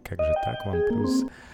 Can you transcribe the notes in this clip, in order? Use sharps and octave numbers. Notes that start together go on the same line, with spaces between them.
D#5
G5
G#4
A#3
C4